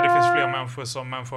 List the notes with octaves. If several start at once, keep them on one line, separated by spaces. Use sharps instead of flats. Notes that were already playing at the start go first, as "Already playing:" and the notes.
Already playing: F4